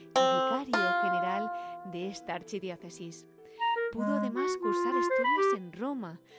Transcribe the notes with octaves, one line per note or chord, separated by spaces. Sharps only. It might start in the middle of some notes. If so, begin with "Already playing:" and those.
C4
F4
A#5
A#4
G#3
F#4
F4
F4
C5
B5
G4